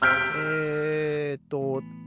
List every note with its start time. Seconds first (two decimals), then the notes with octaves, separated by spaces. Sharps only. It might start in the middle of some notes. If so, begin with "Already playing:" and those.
0.02 E6 F6 G6 B6 D7